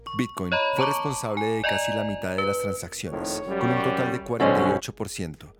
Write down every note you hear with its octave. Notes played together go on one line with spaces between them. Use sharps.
C#6
C#5 D#5 A#5 B5
A5 A#5 C#6 D6
G#5
D5 D#5 G#5 A#5
B4
F2 A2 D#3 C#5
F#2 G3
B1 D3 F#3 G#3 C#4 C5